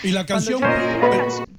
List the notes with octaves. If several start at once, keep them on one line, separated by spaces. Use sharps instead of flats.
A#2 C#4 A#4 C5 D#5
F#4 B4